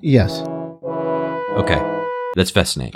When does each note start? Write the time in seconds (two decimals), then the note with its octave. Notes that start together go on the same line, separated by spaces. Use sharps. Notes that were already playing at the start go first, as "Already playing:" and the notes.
0.17 F#2 C#3 E3
0.83 F#2 C#3 E3 B4
1.48 G#2 E3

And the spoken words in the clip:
Yes. Okay. That's fascinating.